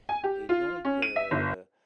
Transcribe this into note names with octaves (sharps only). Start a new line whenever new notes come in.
G#5
G4
F4
C#4
D#7
E5
G1